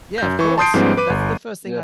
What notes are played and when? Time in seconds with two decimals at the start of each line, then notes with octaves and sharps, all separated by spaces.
0.18 F#2 G6
0.39 E3 C#6
0.58 A5 C6 D#6 G6 C7 D7
0.74 G#2 F3 G3 B3 C#4
0.97 B4 D6 D#7
1.10 G1